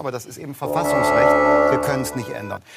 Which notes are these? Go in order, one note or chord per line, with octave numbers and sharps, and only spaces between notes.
D2
C#4 D4 E5
B4